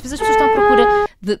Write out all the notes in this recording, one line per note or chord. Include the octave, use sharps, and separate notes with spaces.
A4
G#4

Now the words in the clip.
vezes as pessoas estão à procura de,